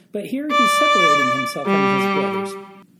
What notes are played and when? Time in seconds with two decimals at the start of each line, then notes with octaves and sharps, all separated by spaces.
0.52 D5
1.67 G3